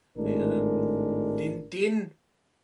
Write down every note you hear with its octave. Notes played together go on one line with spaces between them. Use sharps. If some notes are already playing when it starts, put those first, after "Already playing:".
G#1 A2 G#3 D4 A#4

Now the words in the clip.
äh, den, den